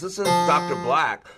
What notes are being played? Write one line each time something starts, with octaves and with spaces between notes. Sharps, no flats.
F3 C5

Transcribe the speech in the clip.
This is Dr. Black.